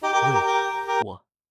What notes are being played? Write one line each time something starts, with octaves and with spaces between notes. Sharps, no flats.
D#4 G4
G4 A#4
G4 A#4
G4 A#4
G4 A#4
G4 A#4